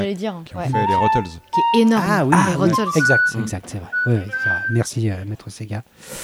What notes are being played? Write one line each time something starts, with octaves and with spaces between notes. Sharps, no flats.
A5
A#5
A5
A#5
B5
C6
D6
F#6
F#6
G6